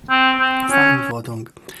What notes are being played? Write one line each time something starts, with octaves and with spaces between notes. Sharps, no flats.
C4
C4
C#4